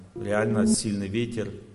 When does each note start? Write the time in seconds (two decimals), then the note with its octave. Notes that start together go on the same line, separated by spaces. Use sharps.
0.16 F4
0.33 G#4
0.51 A3